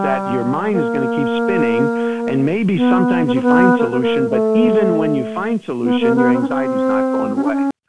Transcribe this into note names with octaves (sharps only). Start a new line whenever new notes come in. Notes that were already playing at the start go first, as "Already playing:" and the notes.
Already playing: G3
A#3
B3
B3
C4
B3
A#3
B3
A#3
A3
B3
A#3
B3
C4
C#4
C4
C#4
D4
C#4